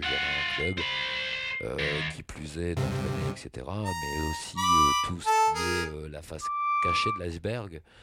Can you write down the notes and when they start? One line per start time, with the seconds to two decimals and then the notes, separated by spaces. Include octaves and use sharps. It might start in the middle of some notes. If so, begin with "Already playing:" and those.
0.03 F4 F#5
0.78 C5 B5
1.79 D#2
2.77 G2 C3
3.85 A#5
4.57 B5 D6
5.26 A4 A5
5.55 G#4 A#4
6.43 D6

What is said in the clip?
gérer un club, euh, qui plus est d'entraîner, etc. Mais aussi tout ce qui est la face cachée de l'iceberg,